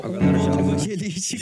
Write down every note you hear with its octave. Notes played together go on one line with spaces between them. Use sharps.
F#2 D3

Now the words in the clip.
galera encontro já, evangelístico.